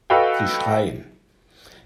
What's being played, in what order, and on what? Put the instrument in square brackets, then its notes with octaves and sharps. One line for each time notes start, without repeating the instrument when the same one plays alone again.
[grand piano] F#4 A4 B4 D#5 F5 G5